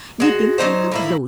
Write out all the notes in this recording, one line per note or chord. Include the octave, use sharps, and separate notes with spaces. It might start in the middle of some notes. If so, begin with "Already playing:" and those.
G#3 F#4
F#3 C#4 D#4 C5
A2 A#3 E4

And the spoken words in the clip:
như tiếng than khóc dầu